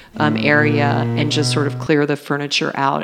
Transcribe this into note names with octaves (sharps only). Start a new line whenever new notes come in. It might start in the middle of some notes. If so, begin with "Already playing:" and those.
A2
A#2
B2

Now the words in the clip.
um, area and just sort of clear the furniture out.